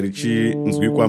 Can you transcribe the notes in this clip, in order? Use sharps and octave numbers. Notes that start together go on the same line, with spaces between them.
D3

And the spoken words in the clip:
richinzwikwa